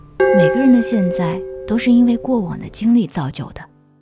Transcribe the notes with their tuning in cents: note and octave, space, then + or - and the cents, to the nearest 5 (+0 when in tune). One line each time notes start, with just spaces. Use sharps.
G4 -45 C5 +0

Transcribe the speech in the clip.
每个人的现在都是因为过往的经历造就的，